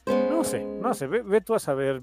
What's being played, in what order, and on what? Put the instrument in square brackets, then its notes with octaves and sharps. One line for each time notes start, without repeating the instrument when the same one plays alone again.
[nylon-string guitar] G#3 B3 C#4 C5